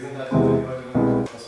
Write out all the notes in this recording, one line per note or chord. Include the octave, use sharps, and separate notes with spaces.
E2 C3 E3 G#3 C4
C2 B2 G#3 B3 E4